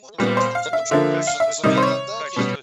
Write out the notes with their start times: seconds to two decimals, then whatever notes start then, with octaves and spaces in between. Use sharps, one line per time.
0.18 A#2 G3 B3
0.37 C5
0.55 F5
0.73 E5
0.91 D3 F3 A#3 E5
1.27 F5
1.40 E5
1.63 C3 D#3 G3 D#5
1.78 C5
1.82 C#5
2.36 B2 G3 B3